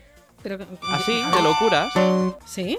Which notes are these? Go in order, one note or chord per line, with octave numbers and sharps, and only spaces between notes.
F#5 D6
A5 C6 C#6
F#3 D4 C6